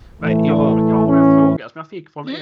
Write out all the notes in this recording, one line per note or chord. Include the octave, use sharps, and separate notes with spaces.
A2 E3 A3
C#4